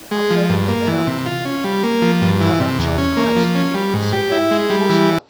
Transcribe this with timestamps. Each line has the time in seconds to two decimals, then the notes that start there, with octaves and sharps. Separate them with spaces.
0.11 G#3
0.30 F3
0.49 G2
0.68 A#3
0.87 E3
1.07 C3
1.26 F4
1.45 C#4
1.64 G3
1.83 A#3
2.02 F3
2.21 G2
2.41 E3
2.60 C3
2.79 E2
2.98 C#4
3.17 A#3
3.36 F3
3.55 C#4
3.74 G3
3.94 G#2
4.13 G4
4.32 E4
4.51 G#3
4.70 G3
4.89 E3